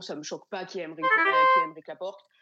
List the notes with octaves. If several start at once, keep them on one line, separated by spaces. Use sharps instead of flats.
C5
A4
E4
G4
C5